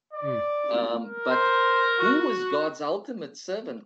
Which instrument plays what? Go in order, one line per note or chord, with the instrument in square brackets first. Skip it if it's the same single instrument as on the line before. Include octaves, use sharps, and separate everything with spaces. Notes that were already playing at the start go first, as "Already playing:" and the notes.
[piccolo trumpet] D5
A#4
[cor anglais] C5
F#4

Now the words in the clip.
Mm. Um, but who was God's ultimate servant?